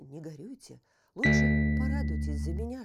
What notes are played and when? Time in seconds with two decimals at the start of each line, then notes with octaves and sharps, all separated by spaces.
1.24 D2 B6